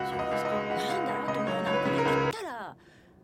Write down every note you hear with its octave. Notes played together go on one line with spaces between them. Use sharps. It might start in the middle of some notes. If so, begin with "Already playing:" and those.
Already playing: C#2 F#4
C#2
D#5
C#2
D#5
G#3
C#2 F#5
C#2 F5
C#2
C#3 D#5
F#3 C#5
C#2 C#5
B4
C#3
A#4
C#2